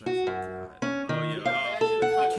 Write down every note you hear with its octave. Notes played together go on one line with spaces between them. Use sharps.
F#4
F#2
C#4
D#3
F5
A4
F#5